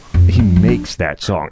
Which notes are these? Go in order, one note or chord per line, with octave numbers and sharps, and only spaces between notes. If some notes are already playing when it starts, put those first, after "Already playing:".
F2
G3
F3
D4